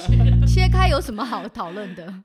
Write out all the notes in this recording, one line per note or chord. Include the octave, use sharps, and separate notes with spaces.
A#1